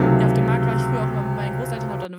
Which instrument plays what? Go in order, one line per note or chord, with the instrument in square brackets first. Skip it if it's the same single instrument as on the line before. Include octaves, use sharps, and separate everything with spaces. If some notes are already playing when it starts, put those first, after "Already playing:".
Already playing: [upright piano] C#2 C3 D#3 F#3 A3